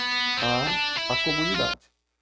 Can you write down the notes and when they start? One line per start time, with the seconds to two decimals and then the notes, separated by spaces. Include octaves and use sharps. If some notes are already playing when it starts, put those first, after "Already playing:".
Already playing: B3
0.37 C4
0.67 D4
0.96 E4
1.54 F4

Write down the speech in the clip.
à, à comunidade,